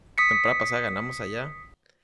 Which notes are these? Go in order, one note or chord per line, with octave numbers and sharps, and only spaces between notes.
D#6 B6 C#7